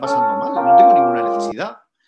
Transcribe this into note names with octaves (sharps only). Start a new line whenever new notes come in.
C#4 A4
F4 G4 A#4
D6
G#3